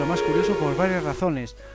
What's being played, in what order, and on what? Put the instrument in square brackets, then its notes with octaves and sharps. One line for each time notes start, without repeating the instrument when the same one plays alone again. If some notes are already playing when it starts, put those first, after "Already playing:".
Already playing: [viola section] C#4 F4 A#4
[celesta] G#4
A4
G#4
G4
F#4
F4
F#4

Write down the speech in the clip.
lo más curioso por varias razones.